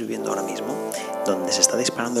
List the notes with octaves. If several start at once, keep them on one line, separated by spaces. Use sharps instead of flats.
A2 E3 A3 D4 G4
A4
A2 G3 C4 D5
C5
A2 E3 C4